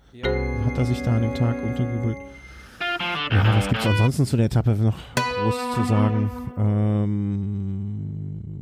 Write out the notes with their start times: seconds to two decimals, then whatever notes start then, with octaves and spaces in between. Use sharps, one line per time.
0.24 C2 G3 B3 C#4 F#4 G#4 C5 C7
2.81 F4
3.00 F3
3.15 D3
3.31 B1
3.44 G2
3.74 A2
3.86 B4
5.17 B3 B4